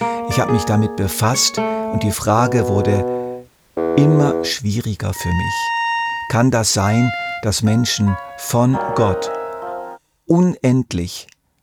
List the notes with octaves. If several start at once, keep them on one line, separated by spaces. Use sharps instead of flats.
A#3
D5
G#4
C#5
A3
B2
E2
A#5
F5
F5
C#5 B5
A#2 D#3 F#3 G3
C4 A#4 D#5 F#5
E5 G#5
F3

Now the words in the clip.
Ich habe mich damit befasst und die Frage wurde immer schwieriger für mich. Kann das sein, dass Menschen von Gott unendlich,